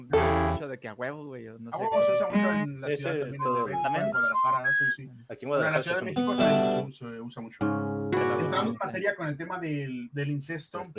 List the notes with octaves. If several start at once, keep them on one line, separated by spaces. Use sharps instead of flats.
E2 C#3 E4 G4 A4
D5
G#3
C6
G#5
E5
F6
C6
G#6
B3
B2 G3 A3 D4 E5
G#2 C#3 C#4
C#4 E4 F#4 D5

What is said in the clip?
yo uso mucho de que a huevo, güey, yo no A sé. huevo se usa así. mucho en la Ese ciudad también, todo en, el- en ¿También? Guadalajara, sí, sí. Aquí en Bueno, en Guadalajara la Ciudad de México se, se- se usa mucho. El agua- Entrando en ah, materia con el tema del, del incesto,